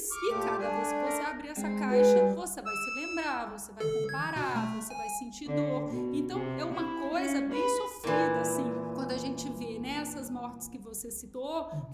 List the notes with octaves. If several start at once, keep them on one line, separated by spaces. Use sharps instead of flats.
C#6 D6 F6
A#2 A3 G4
A3 D4 G#5
A#4
G#3 C4
F#4 B4 G#5
G3
E6
A4
G#6
B2
A3
G#5
D3
B2
C3
E4
C#4
B4
A#2 E3